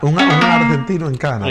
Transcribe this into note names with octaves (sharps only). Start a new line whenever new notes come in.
C#4
B3
A#3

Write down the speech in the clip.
Un, un argentino en Canadá.